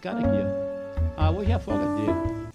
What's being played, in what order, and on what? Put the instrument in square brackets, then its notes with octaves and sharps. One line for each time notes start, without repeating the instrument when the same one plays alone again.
[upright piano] A#3
[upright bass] G2 [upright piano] C#4
[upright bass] E2
F2
F2
[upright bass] G2 [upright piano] D4
[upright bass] F2 [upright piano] E4
[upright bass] A2